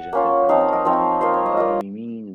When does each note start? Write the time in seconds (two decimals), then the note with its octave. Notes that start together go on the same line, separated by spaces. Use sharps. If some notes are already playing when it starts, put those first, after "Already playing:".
Already playing: F#5
0.13 A#3 C#4 F4
0.49 F3 C4 D#4 F5
0.61 D#5
0.73 D#5
0.85 F3 C4 D#4 C#5
1.21 A#3 F4 C5
1.34 C#5
1.46 D#5
1.57 A#3 F4 D#5